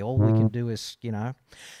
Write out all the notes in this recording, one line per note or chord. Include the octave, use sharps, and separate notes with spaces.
G#2
A2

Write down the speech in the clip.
All we can do is, you know,